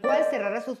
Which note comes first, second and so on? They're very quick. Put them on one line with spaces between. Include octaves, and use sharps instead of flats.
D5 D#5 C5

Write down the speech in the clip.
cual cerrará sus